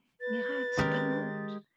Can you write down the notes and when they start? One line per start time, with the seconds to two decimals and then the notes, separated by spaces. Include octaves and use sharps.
0.21 B4 A6
0.79 D#3 G#3 C#4 G4 A#4